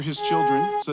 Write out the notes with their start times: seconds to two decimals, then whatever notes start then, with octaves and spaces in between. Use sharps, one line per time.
0.19 G#4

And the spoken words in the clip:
his children so